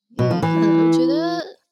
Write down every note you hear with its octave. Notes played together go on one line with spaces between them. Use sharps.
B2
F3
E3